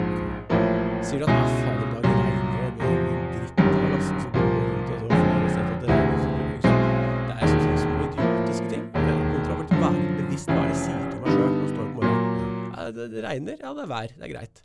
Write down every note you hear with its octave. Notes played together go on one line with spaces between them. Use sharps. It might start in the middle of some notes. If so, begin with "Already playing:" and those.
Already playing: A#1 G#2 F3
A1 A2 F3 A#3
C#2 B2 G#3 C#4 E4
C2 A#2 F#3
E2 C3 F3
G1 F#2 D#3 G3
C2 A#2 F3 A#3
F#1 F2 D3 F3 G#3
E1 D2 C3 E3
B1 B2 G#3 C4 E4
E1 D#2 D#3
A2 F3 A#3
E1 D#2 D#3
F#2 D3 F3
F1 F2 C#3 E3
G2 D3 G3 B3 D#4
A#2 F#3 A#3